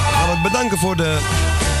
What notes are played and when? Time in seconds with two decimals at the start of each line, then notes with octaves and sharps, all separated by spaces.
0.05 A5
0.15 G#5
0.24 A5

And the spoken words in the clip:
gaan we bedanken voor de